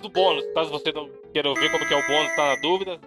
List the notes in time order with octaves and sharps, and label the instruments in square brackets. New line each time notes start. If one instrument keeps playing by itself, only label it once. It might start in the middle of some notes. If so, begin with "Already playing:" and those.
[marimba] G#4 A#4 C#5
[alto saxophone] E4 [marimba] D#6 [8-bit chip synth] B6 C7